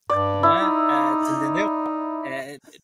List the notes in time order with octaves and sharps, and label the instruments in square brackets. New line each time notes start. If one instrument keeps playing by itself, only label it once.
[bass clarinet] G2 [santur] D5
[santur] E4
[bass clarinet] D#4